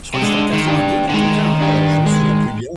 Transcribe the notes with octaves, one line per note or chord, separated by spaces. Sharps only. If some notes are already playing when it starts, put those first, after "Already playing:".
C3
D3 G#3
D#3
D4 G4
D3
D#3 G#3
D4 G4
G#3